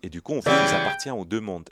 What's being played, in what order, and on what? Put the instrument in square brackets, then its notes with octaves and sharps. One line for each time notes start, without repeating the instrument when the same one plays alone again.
[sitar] C#3 G3 [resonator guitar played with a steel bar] E3 B3 C#4 [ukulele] D5 [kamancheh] G5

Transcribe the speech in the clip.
Et du coup, en fait, ils appartiennent aux deux mondes.